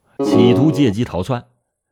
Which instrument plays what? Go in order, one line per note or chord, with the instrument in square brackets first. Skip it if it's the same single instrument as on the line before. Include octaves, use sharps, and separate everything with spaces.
[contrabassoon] C#3
G#2
F#2